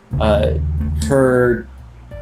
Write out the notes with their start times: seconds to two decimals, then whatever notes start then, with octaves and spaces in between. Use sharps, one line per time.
0.13 D#2 C#3 A#3
0.36 A#3
0.80 A3
1.02 A3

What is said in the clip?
uh, her